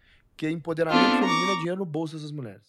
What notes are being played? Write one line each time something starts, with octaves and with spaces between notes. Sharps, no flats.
B3 C4 D4 F4 A4
A#5 C#6 D6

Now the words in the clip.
Porque empoderamento feminino é dinheiro no bolso dessas mulheres.